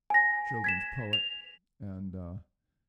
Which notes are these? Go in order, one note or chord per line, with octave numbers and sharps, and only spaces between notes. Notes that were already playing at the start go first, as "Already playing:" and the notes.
G#5 A#6
G#6 B6 E7
F7